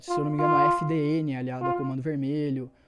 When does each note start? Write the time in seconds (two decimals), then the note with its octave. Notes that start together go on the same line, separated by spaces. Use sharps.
0.08 F4
0.39 F4
1.61 F4